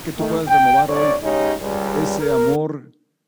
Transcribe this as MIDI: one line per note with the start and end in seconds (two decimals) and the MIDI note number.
0.18 0.36 51
0.18 0.36 57
0.47 0.81 79
0.88 1.14 36
0.88 1.14 73
0.88 1.14 74
1.23 1.53 49
1.23 1.53 56
1.23 1.53 63
1.23 1.53 67
1.23 1.53 73
1.61 2.19 37
1.61 2.19 55
2.20 2.52 70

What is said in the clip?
que tú puedas renovar hoy ese amor